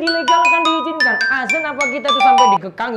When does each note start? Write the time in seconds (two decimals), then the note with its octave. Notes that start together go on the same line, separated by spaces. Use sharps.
0.07 F#6
0.28 B5
0.45 D#7
0.65 D#6
1.00 A6
1.21 G6
1.50 D7
1.81 C#7
2.08 D6
2.20 G5
2.38 B5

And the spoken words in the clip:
dilegalkan, diizinkan. Azan apa kita tuh sampai dikekang